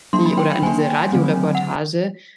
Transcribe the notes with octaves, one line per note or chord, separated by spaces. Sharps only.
F#3 A#3 D4 C6
B5
G5
G5
F#3 A#3 D4 G#5
D3 F#3 A3 C4
F#5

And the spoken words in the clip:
die oder an diese Radioreportage,